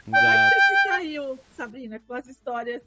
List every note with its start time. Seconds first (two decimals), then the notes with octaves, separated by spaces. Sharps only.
0.13 G5